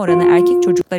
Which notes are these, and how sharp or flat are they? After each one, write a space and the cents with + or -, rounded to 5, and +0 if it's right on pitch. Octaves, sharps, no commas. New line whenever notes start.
F4 +20